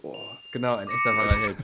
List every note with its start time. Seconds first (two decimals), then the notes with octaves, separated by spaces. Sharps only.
0.14 F7
0.87 D6 A#6 C#7